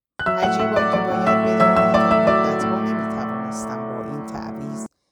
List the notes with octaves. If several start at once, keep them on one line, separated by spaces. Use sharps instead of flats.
F#6
F#3 E5 E6
A2 F#5 F#6
A2 E5 E6
A3 D5 D6
F#3 D5 D6
A2
A2 E5 E6
A3
F#3 E5 E6
A2 E5 E6
A2 D5 D6
A3 E5 E6
F#3 D5 D6
A2
A2